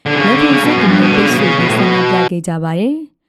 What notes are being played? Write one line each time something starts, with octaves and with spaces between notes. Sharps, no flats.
D3
C#3
D3
C#3
B2
F#2
G2
B2
D3
C#3
B2
C#3
B2
A2
B2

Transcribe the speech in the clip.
လက်ထုံဆက်တွေနဲ့ပိတ်ဆို့ပြီးဆန္ဒပြခဲ့ကြပါတယ်။